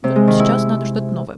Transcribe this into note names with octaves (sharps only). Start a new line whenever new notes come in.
C3
G#3
D#3
E4